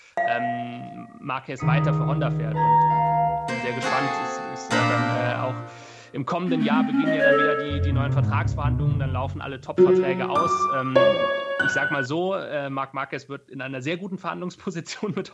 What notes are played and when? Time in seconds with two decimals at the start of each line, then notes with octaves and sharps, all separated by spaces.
0.17 F5
1.58 C#2 D#3 C#4 D#6 B6 C#7
2.54 B4 A5 A#5 G#6
2.90 F5
3.48 A#3 C5
3.82 C4 F#4 G#4 A4
4.71 A#2 D4 F4 A#4 C5 B5
6.47 C4
6.59 A3
6.73 C4
6.92 C#4
7.05 D#5
7.19 C#5
7.31 A4
7.70 F1
7.92 B2
8.09 C3
8.21 G#2
8.44 C#2
8.64 B2
8.79 D3
8.91 F#1
9.78 F#3
10.35 D6
10.96 C#5
11.60 F#6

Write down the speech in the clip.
ähm, Marquez weiter für Honda fährt. Und ich bin sehr gespannt. Es ist ja dann äh, auch im kommenden Jahr beginnen ja dann wieder die, die neuen Vertragsverhandlungen, dann laufen alle Top-Verträge aus. Ähm, ich sag mal so, äh, Marc Marquez wird in einer sehr guten Verhandlungsposition mit